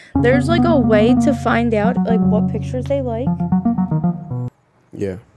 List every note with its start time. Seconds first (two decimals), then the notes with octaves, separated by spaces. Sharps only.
0.15 F2 C#4
0.19 C#3
0.33 B3
0.50 A#3
0.58 B3
0.67 A#3
0.74 B3
0.84 A#3
0.92 B3
1.00 A#3
1.09 B3
1.17 A#3
1.84 F#3
1.97 F#3
2.10 F#3
2.22 F2 C#3
3.27 F3
3.40 F3
3.52 F#3
3.65 A#3
3.78 F#3
3.91 D#3
4.04 F3
4.31 B2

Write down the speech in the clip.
There's like a way to find out like what pictures they like. Yeah.